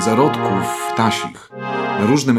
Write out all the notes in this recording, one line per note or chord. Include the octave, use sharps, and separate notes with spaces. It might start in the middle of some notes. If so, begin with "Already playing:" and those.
Already playing: F4 G#4
A#2 G3 A#3
C3 G3 A#3 G#4 C5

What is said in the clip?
zarodków ptasich na różnym